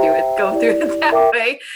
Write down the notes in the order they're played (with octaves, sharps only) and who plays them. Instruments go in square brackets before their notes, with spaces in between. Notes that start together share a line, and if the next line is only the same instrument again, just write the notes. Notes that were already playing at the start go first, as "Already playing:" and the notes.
Already playing: [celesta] G4 C5 E5 G5 A#5
E4 G4 D5
A#4 E5 G5 D6